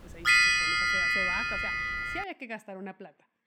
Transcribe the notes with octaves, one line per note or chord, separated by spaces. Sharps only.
D#6 F6 A6 B6 C7 D#7